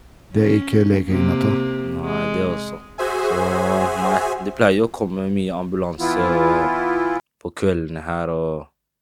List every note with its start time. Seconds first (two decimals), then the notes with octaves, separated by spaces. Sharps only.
0.34 C#4
1.06 C3 A#3
2.04 G#3
2.98 F#4 G#4 C5 E5 G#5
6.00 E3 B3 E4 F4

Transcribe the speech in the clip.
Det er ikke lege i natta. Nei, det også. Så nei, det pleier jo å komme mye ambulanse og på kveldene her og